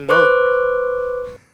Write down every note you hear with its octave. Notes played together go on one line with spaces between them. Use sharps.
B4 C5 C#6 D6 F#6